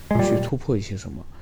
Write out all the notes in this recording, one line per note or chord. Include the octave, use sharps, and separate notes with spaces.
A#2 G3 G#3